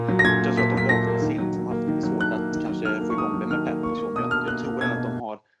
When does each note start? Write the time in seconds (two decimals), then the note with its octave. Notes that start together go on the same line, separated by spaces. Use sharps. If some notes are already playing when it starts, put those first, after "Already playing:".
Already playing: A#2 A#3
0.08 F#3
0.19 A#6
0.24 A#2 G#6
0.41 A#3
0.57 A#2 B6
0.74 F#3 B6
0.89 A#2 A#6
1.07 A#3
1.22 D#3
1.38 F#3
1.55 D#3
1.71 A#3
1.87 D#3
2.03 F#3
2.21 D#3 F#6
2.36 A#3
2.53 D#3
2.69 F#3
2.85 D#3 F6
3.01 A#3
3.10 C#6
3.17 D#3 D#6
3.34 F#3
3.50 D#3 F6
3.66 A#3
3.83 A#3 C#6
3.99 A#3
4.15 B2 D#6
4.31 B2 F6
4.47 A#3 F#6
4.64 A#3
4.80 B2 G#6
4.96 B2